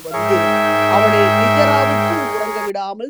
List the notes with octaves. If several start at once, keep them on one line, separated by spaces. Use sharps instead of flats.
G#2 G#4 A#4 C#5 E5 G5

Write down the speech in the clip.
வந்து அவனை நிஜராவுக்கும் உறங்க விடாமல்